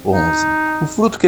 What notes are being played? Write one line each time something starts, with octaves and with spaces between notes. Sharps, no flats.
D#4